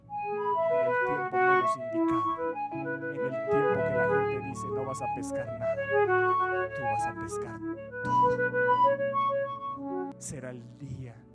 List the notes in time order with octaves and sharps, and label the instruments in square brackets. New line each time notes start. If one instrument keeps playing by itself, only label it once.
[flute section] G#5
G#4
B5
E5
B4
B4
F#4
F#4
F#4
C#6
E5
E5
E4
C#6
E4
B4
G#5
G#5
B4
B4
B4
E5
G#4
B4
E5
B4
G#4
G#5
G#5
C#6
G#4
C#6
G#5
C#4
C#5
E5
E5
C#5
G#4
F#4
C#6
F#4
C#5
C#5
G#5
E4
E4
G#4
E4
E4
C#5
B4
B5
B4
B4
B4
B5
C#5
C#5
C#6
C#5
C#6
C#6
C#4
F#4